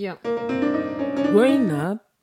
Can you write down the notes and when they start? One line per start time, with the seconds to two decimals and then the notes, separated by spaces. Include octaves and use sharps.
0.24 A#3
0.37 A#3
0.49 C4
0.62 D4
0.74 D#4
0.99 C#4
1.16 C#4
1.24 D4
1.48 D#4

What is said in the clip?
Ja. Growing up,